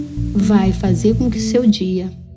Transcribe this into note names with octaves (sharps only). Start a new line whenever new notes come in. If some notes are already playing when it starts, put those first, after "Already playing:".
Already playing: D4
A#1
A3
A#1
A#2
A#1
A3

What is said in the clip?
vai fazer com que seu dia